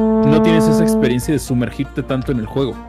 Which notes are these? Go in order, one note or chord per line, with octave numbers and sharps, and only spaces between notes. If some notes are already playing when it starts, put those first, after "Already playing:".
Already playing: A3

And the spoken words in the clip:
No tienes esa experiencia de sumergirte tanto en el juego.